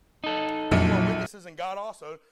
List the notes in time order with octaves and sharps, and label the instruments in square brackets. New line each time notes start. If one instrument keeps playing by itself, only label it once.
[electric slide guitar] D#4 A4
[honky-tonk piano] A#1 [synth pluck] F2 C#7 [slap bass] A#2 F#3